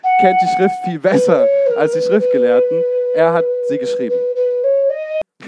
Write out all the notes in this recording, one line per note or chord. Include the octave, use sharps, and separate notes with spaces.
F#5
F#5
B4
C#5
B4
A#4
B4
B4
B4
B4
C#5
D#5